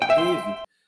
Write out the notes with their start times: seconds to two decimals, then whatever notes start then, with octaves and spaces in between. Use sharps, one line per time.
0.02 G5
0.10 E5
0.18 C6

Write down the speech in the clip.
teve